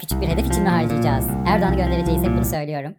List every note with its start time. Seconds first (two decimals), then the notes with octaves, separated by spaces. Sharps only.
0.11 C2
0.31 C2
0.51 F3
0.70 A#2
0.90 A#2
1.09 C2
1.28 C2
1.47 F3
1.68 C2
1.87 F3
2.06 C2
2.26 A#2